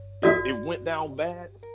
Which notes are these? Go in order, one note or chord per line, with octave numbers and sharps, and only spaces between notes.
F#4 D5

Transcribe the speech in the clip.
if it went down bad,